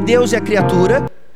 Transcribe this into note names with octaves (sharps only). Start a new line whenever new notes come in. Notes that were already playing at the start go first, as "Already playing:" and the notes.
Already playing: G#2 E3 G3
C#2 C3 F3 A#3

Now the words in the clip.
Deus e a criatura,